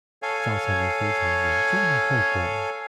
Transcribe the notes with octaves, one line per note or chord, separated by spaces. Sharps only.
A4 C#5 F5 G#5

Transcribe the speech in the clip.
造成了非常严重的后果。